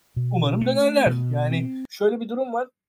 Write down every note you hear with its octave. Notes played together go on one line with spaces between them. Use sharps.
B2
A3
B2
C4